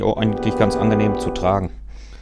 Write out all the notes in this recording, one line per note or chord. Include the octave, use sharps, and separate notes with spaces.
A#1 A#2 B3 G4 G#4 B4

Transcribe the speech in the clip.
ich auch eigentlich ganz angenehm zu tragen.